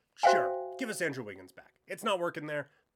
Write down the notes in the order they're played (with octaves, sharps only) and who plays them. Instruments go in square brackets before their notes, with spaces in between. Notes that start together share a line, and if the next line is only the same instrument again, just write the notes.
[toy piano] F#4 C5 E5 F5 G5 G#5